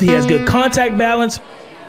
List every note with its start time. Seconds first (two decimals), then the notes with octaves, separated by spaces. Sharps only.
0.08 B3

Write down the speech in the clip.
He has good contact balance,